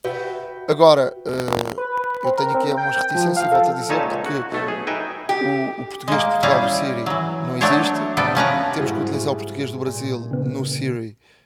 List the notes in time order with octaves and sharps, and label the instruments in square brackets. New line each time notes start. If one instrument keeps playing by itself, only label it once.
[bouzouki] F#4 B4 E5 G5
[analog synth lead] B4
C4
A#4
C4
G5
F3
F5
A4
[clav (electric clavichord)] A#2 D#4 C#5 E5 G#5 A5
C#2
F#4
B1 A3 A4
G#4
D#4 B4 E5 G5 G#5
[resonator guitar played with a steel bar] G4
[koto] G#3 A#3
G3 C#4 E4 G#4 F5
E3 F#3
F#3 A3 B3 D4 C5 C#5
C3 B3 A4 D5 G5
F3 C#4 B4 A#5
[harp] G#2 G3 E4 [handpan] F#4 G#4
[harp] A#2
[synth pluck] C#3 B3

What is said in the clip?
Agora, uh, eu tenho aqui umas reticências e volto a dizer, porque o, o português de Portugal do Siri não existe. Temos que utilizar o português do Brasil no Siri